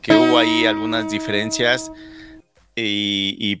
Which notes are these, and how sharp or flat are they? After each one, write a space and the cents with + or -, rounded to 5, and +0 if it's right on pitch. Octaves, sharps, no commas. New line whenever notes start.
D#4 +40